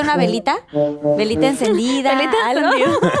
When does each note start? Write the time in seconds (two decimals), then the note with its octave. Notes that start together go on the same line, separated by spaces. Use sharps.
0.14 F3
0.74 D3
1.03 D3
1.34 D#3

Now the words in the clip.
¿Una velita? Velita encendida. Velita algo.